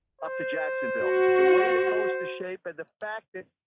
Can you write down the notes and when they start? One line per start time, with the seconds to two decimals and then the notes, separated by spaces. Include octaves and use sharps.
0.21 C5
1.01 F#4